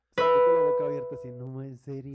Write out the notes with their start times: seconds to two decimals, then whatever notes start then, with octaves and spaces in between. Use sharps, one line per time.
0.18 B4 E5